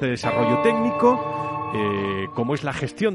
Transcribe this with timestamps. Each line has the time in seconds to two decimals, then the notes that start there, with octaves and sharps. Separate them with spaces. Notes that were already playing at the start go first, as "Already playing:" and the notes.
0.23 A#2 D3 D#3 D4 A5 C#6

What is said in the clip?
de desarrollo técnico, eh, como es la gestión